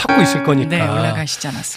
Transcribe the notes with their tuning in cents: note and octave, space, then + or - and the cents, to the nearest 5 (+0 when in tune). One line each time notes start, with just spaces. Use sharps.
C#4 +5 A#4 +0 G5 +0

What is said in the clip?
찾고 있을 거니까. 네, 올라가시지 않았을까.